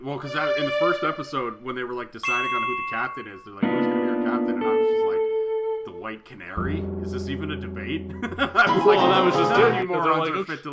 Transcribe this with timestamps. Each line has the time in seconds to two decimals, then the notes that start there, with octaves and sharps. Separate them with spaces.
0.19 D5
2.23 C#6 C7 E7
3.63 A#3 B3 D4 D#4 F4 B4
4.61 A4
6.57 F2 G3
8.67 D#3 F3 A#3 E4 B5 C6
8.81 G#5
8.97 A2 C#3 C4 D#4 G4 C6
9.13 F2 D4 C5 C6
9.32 A2 E3 F3 F4 G#4
9.54 B2 D#3 F#3 B3 D#4 F#4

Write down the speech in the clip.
Well, because in the first episode, when they were like deciding on who the captain is, they're like, "Who's going to be our captain?" And I was just like, "The White Canary." Is this even a debate? I was Well, that was just none it, of you morons like, are fit to